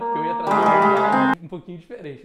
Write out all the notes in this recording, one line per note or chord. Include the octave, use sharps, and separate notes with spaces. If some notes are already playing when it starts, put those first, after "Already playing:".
Already playing: A#3
G3 G#3
G3 G#3
G#3
G#3
C4